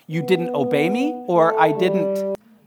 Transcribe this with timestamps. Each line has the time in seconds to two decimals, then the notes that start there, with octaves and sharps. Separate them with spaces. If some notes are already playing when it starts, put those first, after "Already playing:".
0.12 B3
1.35 A3
1.77 G3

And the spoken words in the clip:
You didn't obey me, or I didn't